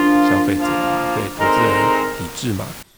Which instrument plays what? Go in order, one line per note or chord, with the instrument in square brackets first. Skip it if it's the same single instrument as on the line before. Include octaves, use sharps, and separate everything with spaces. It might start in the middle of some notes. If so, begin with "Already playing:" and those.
Already playing: [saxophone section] F3 A#3 F4 [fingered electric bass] D4
[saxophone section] F3 A#3 F4
D3 G#3 C4 D#4 A#4